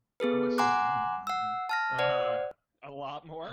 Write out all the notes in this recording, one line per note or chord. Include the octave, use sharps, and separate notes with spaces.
B3 G#4 A4 B4
F#5 G#5 A#5 C6 D6 F#6
F#5 E6
A5 F6 A#6
C5 D5 F#5